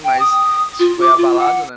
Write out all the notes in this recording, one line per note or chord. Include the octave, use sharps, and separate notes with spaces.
G5
D#6
F4
D6
F4
F#5